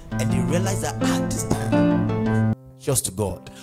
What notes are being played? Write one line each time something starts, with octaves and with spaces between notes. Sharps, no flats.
A2
F3
A2
A3
A2
F3 C4
A2
A3
A2
F3 D4
A2
A3
A2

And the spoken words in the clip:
and they realized that ah, this Daniel just to God.